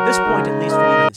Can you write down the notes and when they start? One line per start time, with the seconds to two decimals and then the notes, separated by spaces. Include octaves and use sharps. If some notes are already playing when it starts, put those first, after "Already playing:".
Already playing: F#3 F#4 A#4
0.25 C#3 G#3 D#4
0.71 A#4 D#5